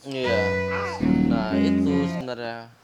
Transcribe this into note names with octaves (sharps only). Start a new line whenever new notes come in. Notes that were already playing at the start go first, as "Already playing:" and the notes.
F#2 B4
D#1 F#3
F#2 G#3
F3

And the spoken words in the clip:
Iya. Nah itu sebenarnya.